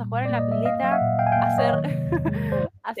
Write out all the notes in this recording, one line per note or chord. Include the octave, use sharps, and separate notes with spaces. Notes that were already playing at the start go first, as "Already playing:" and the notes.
Already playing: A#2 G3 A#3
A#2
A#3 D5
D#5
G3 E5
A#3 D#5 F5
F#3 F5
E5 F#5
A#2
A#2 F5 G5
G#5
F5 G5
A#3
F#3 C#5 D#5
D#3
C3
E2
G#3
D#3
C5 D5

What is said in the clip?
a jugar en la pileta a hacer, a Sí.